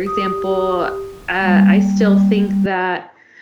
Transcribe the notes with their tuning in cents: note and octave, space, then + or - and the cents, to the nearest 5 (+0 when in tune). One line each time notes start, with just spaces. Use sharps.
G4 +0 D#6 +0
G3 +0 A#3 +0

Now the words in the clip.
example uh, i still think that